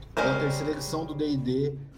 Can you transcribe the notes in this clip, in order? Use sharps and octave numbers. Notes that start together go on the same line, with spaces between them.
G3 G#3 C#4 A#4 C5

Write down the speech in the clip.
da terceira edição do D&D,